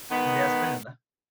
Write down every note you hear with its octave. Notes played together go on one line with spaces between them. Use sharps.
D#3 G#3 B3